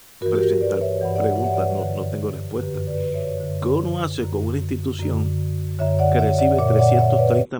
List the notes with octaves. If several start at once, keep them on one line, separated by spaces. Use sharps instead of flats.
G2 E3 F#4 A#4
G4
F#4 A#4
B4 D5
C#5 E5
G2 E3 F#5
D5 F#5
E5
F#5
C#5 E5
B4 D5
F#2 D3
F#2 D3 G4 B4
B4 D5
C#5 E5
F#2 D3
F#2 D3
F#2 D3
F#2 D3 C#5 E5
D5 F#5
C#5 E5
D5 F#5
A#2 C#5 E5
D5 F#5
F#5
C#5 E5
B4 D5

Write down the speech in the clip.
presentar preguntas, no, no tengo respuesta. ¿Qué uno hace con una institución que recibe 330